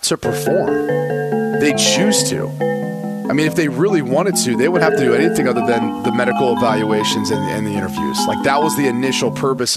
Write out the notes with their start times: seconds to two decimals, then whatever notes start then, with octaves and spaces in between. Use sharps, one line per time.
0.24 D3 A4
0.46 A3 G#4
0.67 D4 A4
0.89 D3 B4
1.10 D3 A4
1.32 A3 A4
1.53 D3 A4
1.70 G#3 E5
1.86 C5
1.96 C4
2.01 B4
2.18 D3
2.39 D3
2.60 G#3 B4
2.82 E3
3.04 G#3
3.25 C4
3.47 E3
3.68 E3
3.89 G#3
4.11 F3
4.33 A3
4.54 C4
4.75 F3 A4
4.86 G#4
4.92 F3 A4
5.07 G#4
5.18 A3
5.24 A4
5.40 G#3
5.56 F5
5.61 B3
5.72 G#5
5.82 D4
6.04 G#3 G#5
6.25 G#3
6.31 F5
6.36 G#5
6.47 B3
6.57 B5
6.68 D3 A5
6.90 G#3
7.01 B5
7.11 C4
7.33 D3 A5
7.54 D3
7.75 G#3
7.97 G#3 B5
8.18 B3 G#5
8.29 A5
8.40 D4
8.56 A5
8.61 G#3 B5
8.83 G#3
9.04 B3
9.26 D3